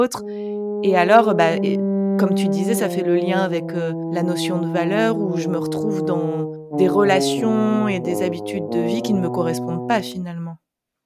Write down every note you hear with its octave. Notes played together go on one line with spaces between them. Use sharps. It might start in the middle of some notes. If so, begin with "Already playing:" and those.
G#3
G3
F3
E3
D#3
D3
C#3
B2
B2
G#2
G#2
A#2
B2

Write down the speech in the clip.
autre. Et alors, bah, comme tu disais, ça fait le lien avec la notion de valeur où je me retrouve dans des relations et des habitudes de vie qui ne me correspondent pas finalement.